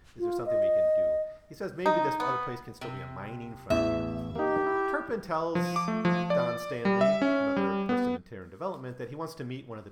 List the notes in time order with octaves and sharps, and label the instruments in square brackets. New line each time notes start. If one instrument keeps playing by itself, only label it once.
[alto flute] F4
D#5
[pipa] D#4
B3
[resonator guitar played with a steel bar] C3
[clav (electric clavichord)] A1 E2 [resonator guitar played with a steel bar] E5
[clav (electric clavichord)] A#3 D#4 [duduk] G4
[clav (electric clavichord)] E4
[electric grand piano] F3
D6
A3
F3
D5
G3
E5
C#4
G3
B3